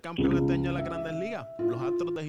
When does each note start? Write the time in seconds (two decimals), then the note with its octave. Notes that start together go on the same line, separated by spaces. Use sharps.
0.18 C#2
0.78 E5
1.59 F4